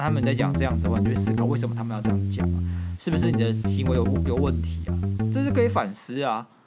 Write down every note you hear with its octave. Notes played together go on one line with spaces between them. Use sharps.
A2
A#2
C#3
E2
E2
F2
G2
A2
G2
A2
A#2
A2
G2
F2
F2
A#2
A2
G2
E2
F2
G2
E2
F2
F2
E2
F2
G2
A2
G2